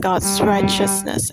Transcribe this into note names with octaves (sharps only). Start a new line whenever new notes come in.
G3
G3